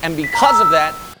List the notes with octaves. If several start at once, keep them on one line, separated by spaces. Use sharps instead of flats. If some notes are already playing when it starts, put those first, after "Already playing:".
B6
A#5
E6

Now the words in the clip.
And because of that,